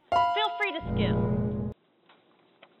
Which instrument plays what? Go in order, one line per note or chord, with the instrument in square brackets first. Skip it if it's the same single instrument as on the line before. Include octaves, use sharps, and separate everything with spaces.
[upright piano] F5 B5
[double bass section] F1 A#2 G#3